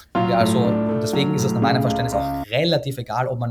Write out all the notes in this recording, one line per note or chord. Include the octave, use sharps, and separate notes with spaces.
F#3 F4
A2
D4
A3
F#3
A2
C#3
C#2
C#2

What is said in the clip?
Wenn wir also, und deswegen ist es nach meinem Verständnis auch relativ egal, ob man